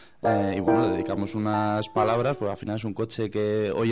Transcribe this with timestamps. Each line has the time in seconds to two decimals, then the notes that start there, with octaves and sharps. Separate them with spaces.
0.24 A#4 D5 F5 G5
0.68 E4 F4 A#4 D5 E5 G5
1.54 A5
1.97 F#4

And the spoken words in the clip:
Eh, y bueno, le dedicamos unas palabras, pues al final es un coche que hoy